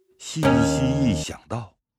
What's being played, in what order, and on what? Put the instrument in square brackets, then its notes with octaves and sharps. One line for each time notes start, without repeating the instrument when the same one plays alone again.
[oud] D#2 C#4